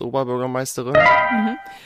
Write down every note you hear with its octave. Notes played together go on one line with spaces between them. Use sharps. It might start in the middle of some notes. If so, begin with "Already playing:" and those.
D#5
F5
B5
G5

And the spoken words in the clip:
Oberbürgermeisterin? Mhm.